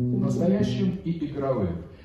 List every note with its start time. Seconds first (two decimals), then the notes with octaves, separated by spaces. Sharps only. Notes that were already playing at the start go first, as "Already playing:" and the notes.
Already playing: B2
0.13 G3
0.36 G3
0.59 B2